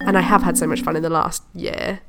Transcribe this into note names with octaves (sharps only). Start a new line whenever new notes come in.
F#3 B3 C#4